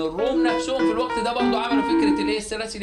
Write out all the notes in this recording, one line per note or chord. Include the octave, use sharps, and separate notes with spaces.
C#4
E4
B4
E4 B4
A#4
B3 G4
C#4 A#4
E4
D4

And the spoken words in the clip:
الروم نفسهم في الوقت ده برضو عملوا فكرة الإيه؟ السلاسل